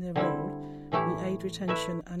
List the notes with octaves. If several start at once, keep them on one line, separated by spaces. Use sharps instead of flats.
D3 G3 C4 E4
A2 E3 A3 E4 G4
A3 E4 B4 E5